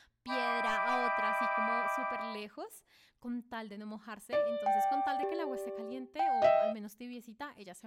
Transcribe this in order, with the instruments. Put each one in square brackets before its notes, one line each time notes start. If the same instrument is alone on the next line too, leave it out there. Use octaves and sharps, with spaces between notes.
[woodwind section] D#5 E5 G5 B5 D6
[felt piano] D5
[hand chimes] G5
G4
G5
[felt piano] D#5 E5